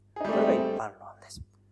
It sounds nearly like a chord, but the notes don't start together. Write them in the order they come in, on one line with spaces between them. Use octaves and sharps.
G#4 D#4 G3 A3 C4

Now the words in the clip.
これが一般論です。